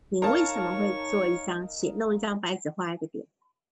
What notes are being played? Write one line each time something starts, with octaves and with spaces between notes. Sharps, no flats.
D#4 A#4 C#5 F5 A5